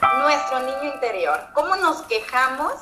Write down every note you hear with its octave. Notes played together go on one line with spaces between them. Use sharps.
E5 G5 D6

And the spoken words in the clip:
nuestro niño interior. ¿Cómo nos quejamos